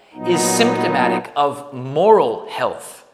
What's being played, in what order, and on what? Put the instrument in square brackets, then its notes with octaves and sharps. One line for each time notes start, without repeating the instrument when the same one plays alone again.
[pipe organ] A#2 F#3 B3 D#4